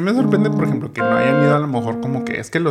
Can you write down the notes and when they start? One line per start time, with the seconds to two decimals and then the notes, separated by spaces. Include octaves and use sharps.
0.18 D3 G#3
0.99 A#3 C5 F5
1.74 A#3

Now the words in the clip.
me sorprende, por ejemplo, que no hayan ido a lo mejor como que es que lo